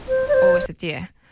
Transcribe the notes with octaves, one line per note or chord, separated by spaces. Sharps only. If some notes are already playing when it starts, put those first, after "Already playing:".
C5
D5
C5